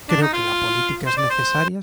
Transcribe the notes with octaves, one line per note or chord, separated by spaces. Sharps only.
D4
D#4
F4
C5
D5
C5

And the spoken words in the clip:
creo que la política es necesaria,